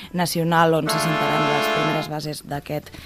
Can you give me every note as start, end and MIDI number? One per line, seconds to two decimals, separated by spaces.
0.87 2.04 56
0.87 2.04 57
0.87 2.04 62
0.87 2.04 64
0.87 2.04 65
0.87 2.04 69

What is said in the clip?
Nacional on se sentaran les primeres bases d'aquest